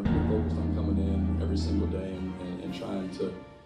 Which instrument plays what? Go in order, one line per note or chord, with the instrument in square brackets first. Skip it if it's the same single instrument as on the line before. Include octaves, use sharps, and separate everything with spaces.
[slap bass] E2 D#3 A#3